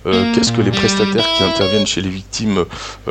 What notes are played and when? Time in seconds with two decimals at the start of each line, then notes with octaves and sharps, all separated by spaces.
0.13 A#3
0.47 A#2
0.73 G3
1.19 E4
1.61 C#5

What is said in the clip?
Qu'est-ce que les prestataires qui interviennent chez les victimes